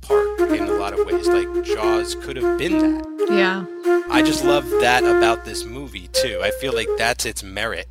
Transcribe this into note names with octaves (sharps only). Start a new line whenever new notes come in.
G#4
F4
D#4
F4
G#4
G#4
F4
F4
F4
G#4
F4
F4
D#4
G#4
F4
F4
D#4
F4
G#4
F4
C5
C5
A#4
G#4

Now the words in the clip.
Park in a lot of ways. Like Jaws could have been that. Yeah. I just love that about this movie too. I feel like that's its merit.